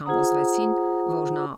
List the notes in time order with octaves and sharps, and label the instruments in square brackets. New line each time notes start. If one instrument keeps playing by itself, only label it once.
[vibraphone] F4 G#4 C5 F#5 A#5 D#6